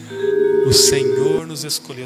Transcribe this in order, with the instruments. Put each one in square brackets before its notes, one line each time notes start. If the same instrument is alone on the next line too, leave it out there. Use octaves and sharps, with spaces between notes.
[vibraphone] A#3 G4
G#4
D#4 F#4 G4
A#3 F#4
D#4 F#4
A#3
D#4 F#4
A#3 G4